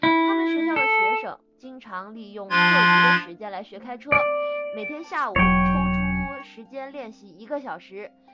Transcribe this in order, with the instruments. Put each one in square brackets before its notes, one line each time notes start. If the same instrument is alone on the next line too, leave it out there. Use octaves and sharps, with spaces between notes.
[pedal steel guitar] E4
A4
[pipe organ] F3 D4 F4 C6 G#6
[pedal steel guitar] D5
[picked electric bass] E1 F#3 [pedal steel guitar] C#5 G5